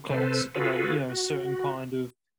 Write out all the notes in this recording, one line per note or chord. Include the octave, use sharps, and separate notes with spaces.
C3 A4 B4 C5
F4 F#4 G#4 A4 B4
F#4